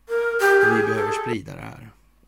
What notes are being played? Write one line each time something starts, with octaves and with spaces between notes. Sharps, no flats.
A#4
G4
G#4
A4